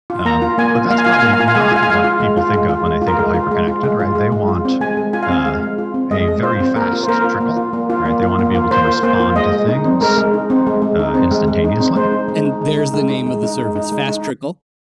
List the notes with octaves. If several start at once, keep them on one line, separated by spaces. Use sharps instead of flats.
F4
A#3 A#5
F4
A#3 G#5
F4
A#3 F5
G#5
F4 F5
G#5
F5
A#3 G#5
F5
F4 G#5
F5
G#3 G#5
F5
G#5
F4 F5
G#5
G#3 F5
F4
G#3
F4
G#3
F4
G#3
F4
A#4
G#3
F4
G#3
F4
G#3
F4
G#3
G#3
F4
C4
G#3 G#5
G#3
F4 G#5
F5
C4 G#5
G#3 F5
G#3
F4
C4
G#3 D#5
G#3
F4 C5
C4
A#3 A#4
F4
C5
A#3 A#4
F4
A#3
F4
A#3
F4
A#3
F4
A#3
F4
A#3 C5
F4
A#3 C5
F4
G#3 D#5
G#3
D#4
C4
G#3 A#4
G#3
D#4
C4
G#3
G#3
D#4
C4
G#3
G#3
D#4
C4
G#3 C5
D#4
G#3
D#4
G#3
D#4
G#3
D#4
G#3
D#4
G#3
D#4
G#3
D#4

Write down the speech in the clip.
yeah. um But that's probably not what people think of when they think of hyperconnected, right? They want uh, a very fast trickle, right? They want to be able to respond to things uh, instantaneously. And there's the name of the service Fast Trickle.